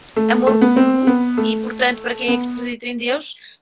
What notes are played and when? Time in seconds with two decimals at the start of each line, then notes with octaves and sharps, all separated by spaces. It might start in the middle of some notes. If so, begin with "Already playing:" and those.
0.16 A3
0.47 A3
0.61 B3
0.76 C4
1.07 B3
1.37 A3
2.28 B3